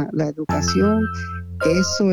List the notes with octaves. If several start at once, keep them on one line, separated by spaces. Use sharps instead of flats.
F2 G#5 A5 E6
E6 G6
C5 D#5 F6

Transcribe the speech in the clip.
la educación. Eso